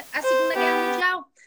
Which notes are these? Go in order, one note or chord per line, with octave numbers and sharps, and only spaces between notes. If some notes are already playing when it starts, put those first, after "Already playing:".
C5
B3 G4